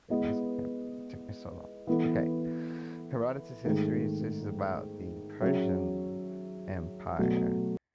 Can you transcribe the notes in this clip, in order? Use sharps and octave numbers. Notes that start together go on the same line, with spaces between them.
G#3 B3 E4 B4 D#5
E3 B3 E4 A4
G#2 D#3 A3
F#3 C#4 G#4 C#5 E5
B2 F#3 A3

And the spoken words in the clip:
goodness, I can't believe it took me so long. Okay. Herodotus Histories this is about the Persian Empire